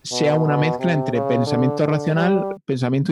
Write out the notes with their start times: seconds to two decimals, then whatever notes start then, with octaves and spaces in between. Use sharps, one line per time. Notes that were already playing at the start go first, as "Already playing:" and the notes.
0.12 B2
0.45 B2
0.79 C3
1.14 C#3
1.47 D3
1.80 D3
2.15 G3